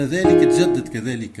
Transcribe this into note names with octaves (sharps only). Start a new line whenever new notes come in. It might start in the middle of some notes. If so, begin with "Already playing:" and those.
E3 D#4 F4 G#4 G#5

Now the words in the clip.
ذلك تجدد كذلك